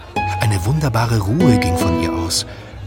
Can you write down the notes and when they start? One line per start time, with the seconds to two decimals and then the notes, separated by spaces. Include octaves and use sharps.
0.16 G#5
1.40 B3
1.81 E4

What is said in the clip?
Eine wunderbare Ruhe ging von ihr aus.